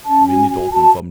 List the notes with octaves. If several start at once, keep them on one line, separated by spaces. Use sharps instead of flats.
C#4 A5
F#4 G#5
F#4 G#5
F#4 A5